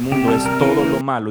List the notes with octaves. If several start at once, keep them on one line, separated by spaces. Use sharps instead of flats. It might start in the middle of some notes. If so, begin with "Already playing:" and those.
C3 G4
G3 A4
C3 A#4
E3 A#4
A#3